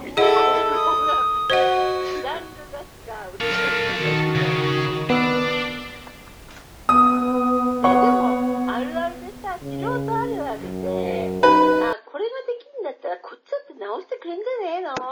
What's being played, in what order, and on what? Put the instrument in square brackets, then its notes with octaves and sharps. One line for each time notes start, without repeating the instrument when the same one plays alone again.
[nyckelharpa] E4 A4 [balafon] G#4 D#5 F#5
[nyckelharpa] D#6
[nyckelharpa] F#4 [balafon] C5 D#5 F#5
[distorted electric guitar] A4 F5 [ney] A#4
[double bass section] D#3 [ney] F#4
[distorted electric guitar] C#3
[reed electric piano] B3 E6 [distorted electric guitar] D4
[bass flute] B3 [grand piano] D#6
[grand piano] C#5 F#5 C#6
[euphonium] C#3
F#2
[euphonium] D#4 [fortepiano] B4